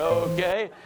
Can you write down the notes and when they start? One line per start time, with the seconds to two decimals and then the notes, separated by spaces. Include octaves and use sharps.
0.06 D5
0.10 A2 C5
0.26 E3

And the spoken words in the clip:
Okay.